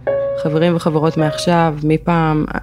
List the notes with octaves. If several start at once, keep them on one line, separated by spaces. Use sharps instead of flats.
C#5
D#5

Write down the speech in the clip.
חברים וחברות מעכשיו, מפעם,